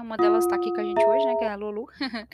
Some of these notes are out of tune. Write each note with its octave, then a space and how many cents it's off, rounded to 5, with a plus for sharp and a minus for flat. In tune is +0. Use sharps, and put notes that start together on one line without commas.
F4 +0 F#5 -30 D#6 +25
G#4 +0 E5 +0 A#5 -20